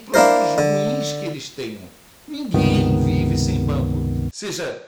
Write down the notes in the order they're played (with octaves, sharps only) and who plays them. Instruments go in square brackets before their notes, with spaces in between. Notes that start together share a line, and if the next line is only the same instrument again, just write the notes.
[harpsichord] A#3 D4 E4 A#4 C5
D3
[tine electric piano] C#2 G2 C3 D#3 B3